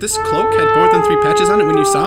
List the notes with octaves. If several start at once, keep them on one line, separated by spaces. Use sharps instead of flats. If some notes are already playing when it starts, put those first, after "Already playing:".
A4
A4
G#4
G4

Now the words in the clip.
this cloak had more than three patches on it when you saw